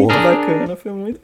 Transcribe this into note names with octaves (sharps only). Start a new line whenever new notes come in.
D4 G#4 A#4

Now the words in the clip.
Muito bacana, foi muito.